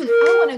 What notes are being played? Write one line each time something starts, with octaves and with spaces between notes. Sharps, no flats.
A#4